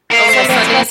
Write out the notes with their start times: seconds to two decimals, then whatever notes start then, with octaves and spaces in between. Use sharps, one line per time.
0.12 A#4 F5
0.29 C5 E5
0.49 F2 A2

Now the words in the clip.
oh, it was a Sundance Sundance Festival?